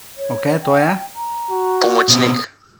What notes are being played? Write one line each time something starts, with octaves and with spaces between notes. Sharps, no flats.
C#5
G5
A#5
F#4
B2 C4 D#6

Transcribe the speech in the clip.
Ok, to je. Pomočnik.